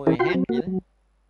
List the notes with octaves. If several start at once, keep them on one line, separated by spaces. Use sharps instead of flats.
E3 C#4 E4 G#4 A#4
F4 F#4 G5 C6
F#3 C4
A#3 F#4
F#3